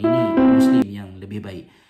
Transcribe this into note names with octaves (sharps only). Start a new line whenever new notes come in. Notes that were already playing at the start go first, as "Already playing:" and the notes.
E4
C4